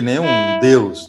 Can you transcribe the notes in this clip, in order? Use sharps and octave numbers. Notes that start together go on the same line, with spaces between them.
E4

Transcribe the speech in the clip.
nem um deus,